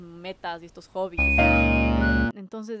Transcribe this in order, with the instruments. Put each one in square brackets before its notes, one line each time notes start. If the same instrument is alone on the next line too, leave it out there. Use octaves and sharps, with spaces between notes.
[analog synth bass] C#2 [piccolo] D#7
[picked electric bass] A#2 [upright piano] D#4 C#5 F5
[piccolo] F#6